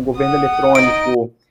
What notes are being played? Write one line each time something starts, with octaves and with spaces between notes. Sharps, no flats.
F#5 D#6
D#4 D#5 D7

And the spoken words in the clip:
o governo eletrônico